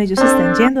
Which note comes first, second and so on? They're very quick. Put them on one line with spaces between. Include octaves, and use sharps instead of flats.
C4 D4 A4